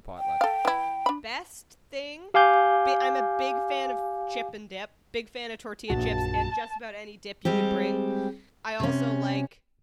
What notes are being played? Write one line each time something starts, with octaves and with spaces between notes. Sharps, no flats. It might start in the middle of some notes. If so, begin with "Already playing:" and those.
G5
A4 F5
E3 E4
D4 B5
G4 F5 G#5 D6 G6
A#1 F#2 F#4 A5
G3 G#3 C4 G4
C3 C#4